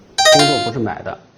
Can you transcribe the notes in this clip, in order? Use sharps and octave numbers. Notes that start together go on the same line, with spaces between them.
G5
D#5
G5
F4